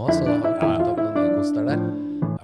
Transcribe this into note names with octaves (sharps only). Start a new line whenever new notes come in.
F2 D3 F3 E4 E5
D4 D5
E4 E5
F2 E3 E4 E5
F4 F5
E4 E5
G2 F3 D4 D5
A2 F3
A2 E3